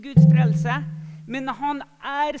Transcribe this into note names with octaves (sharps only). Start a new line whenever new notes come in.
D#3 F3